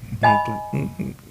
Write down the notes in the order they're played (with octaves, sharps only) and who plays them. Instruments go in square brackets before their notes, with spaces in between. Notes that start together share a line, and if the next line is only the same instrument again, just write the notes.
[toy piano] D#5 G#5 B5